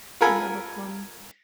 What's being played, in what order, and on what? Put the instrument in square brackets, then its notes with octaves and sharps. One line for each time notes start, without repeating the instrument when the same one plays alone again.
[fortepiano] F4 A4 A#4 G#5 B5